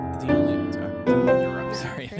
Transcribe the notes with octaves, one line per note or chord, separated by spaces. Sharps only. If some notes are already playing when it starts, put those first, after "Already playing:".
Already playing: F1 E2 C3
G1 F2 E3 D4 D5
C2 C3 F3 B3 B4
C4 C5